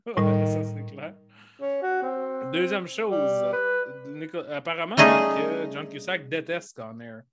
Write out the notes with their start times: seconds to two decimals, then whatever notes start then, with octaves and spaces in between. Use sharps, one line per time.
0.17 A2 D#3 G3
1.62 C#4
1.83 F#4
2.03 C4
3.11 G3
3.53 B4
4.97 G3 A3 C#4 D#4 G#4